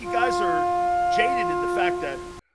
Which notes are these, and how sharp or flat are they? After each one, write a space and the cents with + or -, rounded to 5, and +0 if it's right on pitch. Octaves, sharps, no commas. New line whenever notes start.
F4 +20